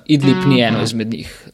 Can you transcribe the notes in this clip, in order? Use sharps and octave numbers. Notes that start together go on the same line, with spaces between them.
F#3
D2 A#2